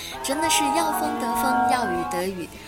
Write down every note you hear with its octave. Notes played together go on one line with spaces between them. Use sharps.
C3
D#4
G#4
C3
A#2
F#4
A#3
A#4
B2
F#5
C5
C#4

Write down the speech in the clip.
真的是要风得风，要雨得雨。